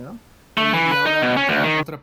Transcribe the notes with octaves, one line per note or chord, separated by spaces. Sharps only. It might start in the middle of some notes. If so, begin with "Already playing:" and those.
A3
E3
B4
D#4
B2
C#4
D2
D#3